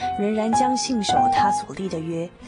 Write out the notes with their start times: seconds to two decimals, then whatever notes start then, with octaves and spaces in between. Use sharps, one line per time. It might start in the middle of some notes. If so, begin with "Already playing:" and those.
Already playing: F#5
0.53 G#5
1.09 F#5
1.16 G5
1.37 G#5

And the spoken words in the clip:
仍然将信守他所立的约，